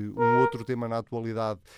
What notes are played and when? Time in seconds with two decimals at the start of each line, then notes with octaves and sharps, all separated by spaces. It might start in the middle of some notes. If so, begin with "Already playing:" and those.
0.19 A#4